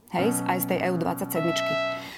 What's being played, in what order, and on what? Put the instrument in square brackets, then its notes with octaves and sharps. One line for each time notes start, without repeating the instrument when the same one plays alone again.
[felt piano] B2 F#3 C#4
[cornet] E5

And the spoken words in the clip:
hej, aj z tej EU27,